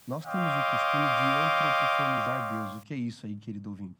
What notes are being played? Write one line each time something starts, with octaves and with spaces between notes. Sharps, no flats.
C#5 D#5 F5 G5 C6 D6